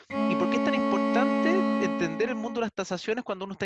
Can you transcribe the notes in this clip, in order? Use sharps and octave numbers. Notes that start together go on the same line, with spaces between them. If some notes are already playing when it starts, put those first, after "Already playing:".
A3 C#4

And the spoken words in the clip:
y por qué es tan importante entender el mundo de las tasaciones cuando uno está